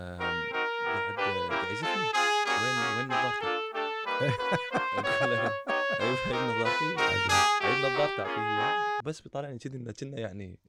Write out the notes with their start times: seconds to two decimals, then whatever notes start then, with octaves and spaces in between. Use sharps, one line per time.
0.19 C4 D#4 F#4 A#4
0.51 C4 D#4 F#4 A#4
0.84 B3 E4 G4
1.16 A#3 D4 G4 B4
1.48 A#3 C#4 E4 G4 A#4
1.81 G#3 C4 F4 A4
2.12 C4 F4 G#4
2.45 G3 A#3 C#4 F#4 G#4
2.77 A#3 C#4 F#4
3.09 C4 E4 G4 G#4
3.41 A#3 D4 F4 A4
3.73 A3 D4 G4 A4
4.05 G3 A#3 D#4 B4
4.37 A#3 C#4 F#4 B4
4.71 A#3 D4 F#4 C5
5.02 B3 E4 G4 C#5
5.35 G3 C4 F4
5.67 B3 D#4 G4 C#5
5.99 G3 A#3 C#4 E4 C5
6.31 C4 D#4 G4 A#4
6.63 A3 C4 F4 B4
6.95 C4 D#4 F#4 A#4
7.28 A#3 D4 G4 G#4
7.60 A3 C#4 F#4 G4
7.93 C4 D#4 F#4
8.24 A#3 C#4 F4 G#4
8.57 C4 D#4 F#4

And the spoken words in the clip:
قاعد قاعد يزفني وين وين نظارتي؟ أقول لك أيوه أجيب نظارتي عدل. أجيب نظارتي أعطيه إياها. بس بيطالعني كذي إنه كنا يعني.